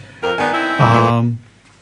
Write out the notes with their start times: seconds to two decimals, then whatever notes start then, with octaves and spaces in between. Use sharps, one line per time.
0.23 F2 A#4
0.38 D#3 G#3 B3 D5 G#5
0.53 C4 D#4 E4
0.80 F2
0.93 A#2 A3 B4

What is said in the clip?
A